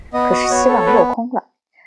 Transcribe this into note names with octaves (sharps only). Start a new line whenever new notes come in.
B3 D#5
F#4
B3 C#5
A4
B3 B4
C#5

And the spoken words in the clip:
可是希望落空了。